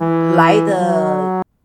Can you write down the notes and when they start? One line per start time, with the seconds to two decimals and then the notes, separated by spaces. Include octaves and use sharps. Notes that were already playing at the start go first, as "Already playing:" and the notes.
Already playing: E3
0.80 F#3